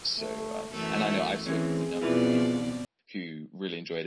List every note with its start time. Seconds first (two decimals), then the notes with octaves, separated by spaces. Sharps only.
0.18 A3
0.72 F#2 E3 A3 A4
1.46 E3 C4 C#4 G#4
2.01 F2 B2 E4 F4 B4 D5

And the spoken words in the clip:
So, uh, and I know I've spoken with a number of people who really enjoyed